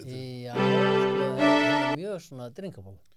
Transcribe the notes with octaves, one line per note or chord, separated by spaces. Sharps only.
C3 G3 A4 B4
D4 A4 A#4 E5